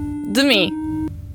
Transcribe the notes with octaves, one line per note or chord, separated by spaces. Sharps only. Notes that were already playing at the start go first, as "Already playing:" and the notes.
Already playing: D4
D#4